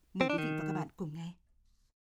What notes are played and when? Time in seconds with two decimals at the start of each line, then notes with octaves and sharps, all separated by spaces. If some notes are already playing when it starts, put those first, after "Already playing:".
0.21 C4
0.30 D4
0.38 D#3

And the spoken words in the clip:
Mời quý vị và các bạn cùng nghe.